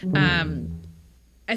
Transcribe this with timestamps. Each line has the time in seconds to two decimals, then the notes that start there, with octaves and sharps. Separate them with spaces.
0.03 F#3
0.13 D3
0.24 E2